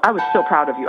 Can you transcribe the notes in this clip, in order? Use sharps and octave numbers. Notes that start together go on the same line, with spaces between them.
F#5 A5 B5 G6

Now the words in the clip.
I was so proud of you.